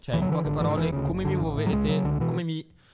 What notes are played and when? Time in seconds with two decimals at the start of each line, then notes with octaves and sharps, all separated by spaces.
0.13 D2 E3
0.22 F#3
0.28 D3 E3
0.45 G#1 D3
0.60 G#2 E3
0.70 D3
0.77 E1 E3
0.92 D2 C#3
1.09 F#1
1.25 F#2 D3
1.40 A1
1.57 A2
1.66 F#3
1.72 C#2 G#3
1.88 C#3 F#3
2.04 C#2 D3
2.20 B2 E3